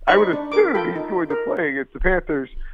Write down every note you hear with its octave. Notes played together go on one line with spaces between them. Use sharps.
D#4 C5 D5 B5 C#6
D4
A#4 D6
F4 A4 G5 B5
D#4
A#4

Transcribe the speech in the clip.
I would assume he's going to play against the Panthers.